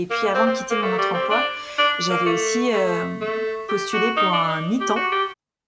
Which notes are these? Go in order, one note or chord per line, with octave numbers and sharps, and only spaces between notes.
A#3
C4
C4
A#3
A3
G3
C4
D4
D4
A#3
A3
A3
A3
G4
F#4
D#4
D4
D#4
G4
F#4
G4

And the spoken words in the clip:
Et puis avant de quitter mon autre emploi, j'avais aussi postulé pour un mi-temps